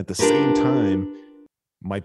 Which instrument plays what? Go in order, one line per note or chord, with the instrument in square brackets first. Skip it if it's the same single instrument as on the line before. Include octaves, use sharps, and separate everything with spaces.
[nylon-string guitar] D4 F4 G4 A#4 B4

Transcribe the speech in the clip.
at the same time, might